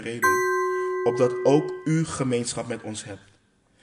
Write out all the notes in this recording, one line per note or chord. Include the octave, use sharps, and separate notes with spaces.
F#4 C6 G6 B6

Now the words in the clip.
reden, opdat ook u gemeenschap met ons hebt.